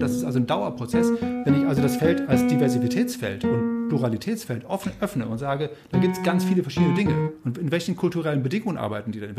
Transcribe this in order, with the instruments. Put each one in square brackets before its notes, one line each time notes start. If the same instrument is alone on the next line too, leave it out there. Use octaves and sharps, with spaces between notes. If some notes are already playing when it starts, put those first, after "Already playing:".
Already playing: [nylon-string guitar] B3
A#3
B3
C#4
B3
C#4
B3
A#3
F#3
F3
D#3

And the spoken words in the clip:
Das ist also ein Dauerprozess. Wenn ich also das Feld als Diversitätsfeld und Pluralitätsfeld offen, öffne und sage, da gibt es ganz viele verschiedene Dinge. Und in welchen kulturellen Bedingungen arbeiten die denn?